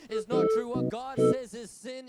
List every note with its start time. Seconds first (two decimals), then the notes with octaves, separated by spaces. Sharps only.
0.10 A4
0.32 E3 G3 C4 D#4 A4
0.74 C3 F#3 B3 D#4
1.17 C3 F#3 B3 D#4 A4